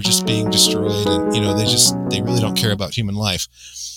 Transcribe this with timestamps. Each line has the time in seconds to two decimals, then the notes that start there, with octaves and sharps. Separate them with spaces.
0.05 F#3
0.25 A3 D#4
0.46 F#3
0.66 A3 D#4
0.86 G#3
1.06 D#4 G#4 B4
1.26 G#3
1.46 D#4 G#4 B4
1.66 B2
1.86 F#3 C#4
2.07 B2
2.27 F#3 C#4
2.46 F#3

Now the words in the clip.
just being destroyed and you know they just they really don't care about human life